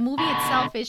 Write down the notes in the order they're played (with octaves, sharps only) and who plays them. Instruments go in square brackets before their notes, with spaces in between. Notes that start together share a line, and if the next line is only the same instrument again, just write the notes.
[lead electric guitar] B2 D3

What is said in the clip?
movie itself is